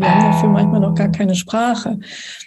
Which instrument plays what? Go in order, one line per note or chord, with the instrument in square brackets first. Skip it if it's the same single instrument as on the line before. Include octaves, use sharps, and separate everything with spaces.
[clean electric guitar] E2 G#5 A5